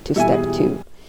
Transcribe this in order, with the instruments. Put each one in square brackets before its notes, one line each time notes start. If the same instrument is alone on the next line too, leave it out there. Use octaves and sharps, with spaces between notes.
[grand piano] B2 E3 G3 [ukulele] A4 E5 G#5
[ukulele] G#4